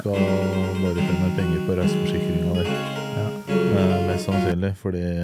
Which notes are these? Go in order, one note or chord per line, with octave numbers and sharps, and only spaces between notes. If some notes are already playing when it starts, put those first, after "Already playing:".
G#2 F#3 C4 D#4 C5
A#4
A#4
C5
A#4
C5
A#4
D#3 F#3 C4 D#4 C5
A#4
F#4
F#2 D#3 G#3
G#4
C#3 G#3 C4 D#4 F#4
C#5
C5
A#4
F2 C#3 F#3 C#4
D#4
F4
D#4
F#3 C#4 F4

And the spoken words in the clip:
skal bare tjene penger på reiseforsikringa di. Ja. Eh, mest sannsynlig, fordi